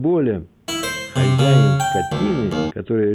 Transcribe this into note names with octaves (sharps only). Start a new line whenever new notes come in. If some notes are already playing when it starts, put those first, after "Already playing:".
E4
C5
C3
C#3
G5
D2
D#2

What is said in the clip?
более хозяин скотины, который